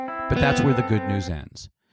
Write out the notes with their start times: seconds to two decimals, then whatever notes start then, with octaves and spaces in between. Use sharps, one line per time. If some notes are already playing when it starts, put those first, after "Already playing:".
Already playing: C4
0.08 E4
0.36 B3 C4
0.64 A4
0.92 C4